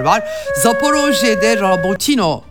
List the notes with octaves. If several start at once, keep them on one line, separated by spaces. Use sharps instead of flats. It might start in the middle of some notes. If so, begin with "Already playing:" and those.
Already playing: D#5
C#5
C#5